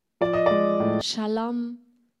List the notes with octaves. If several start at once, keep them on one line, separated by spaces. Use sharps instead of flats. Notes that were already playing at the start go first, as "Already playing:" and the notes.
F3 D5
D#5
G#3 D5
A2